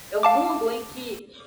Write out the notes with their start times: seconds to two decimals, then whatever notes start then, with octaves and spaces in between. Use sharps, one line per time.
0.23 F5 A5 D6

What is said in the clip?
É o mundo em que